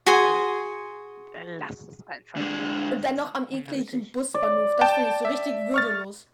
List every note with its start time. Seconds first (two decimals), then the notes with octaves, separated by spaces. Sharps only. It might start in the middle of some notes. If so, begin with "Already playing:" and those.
0.06 F#4 G#4 G#5 C6
2.37 D3 G#3
4.34 D5
4.81 G5 A5
5.25 E5
5.74 C#6 F6 A6